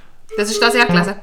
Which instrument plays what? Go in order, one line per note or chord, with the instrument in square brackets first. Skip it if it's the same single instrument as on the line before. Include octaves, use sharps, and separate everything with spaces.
[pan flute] A4
G#4
[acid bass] F3